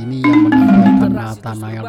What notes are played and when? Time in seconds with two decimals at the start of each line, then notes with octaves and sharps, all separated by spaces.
0.24 D4
0.33 D#4
0.52 C4
0.61 G#3
0.68 G3
0.73 G#3
0.86 C4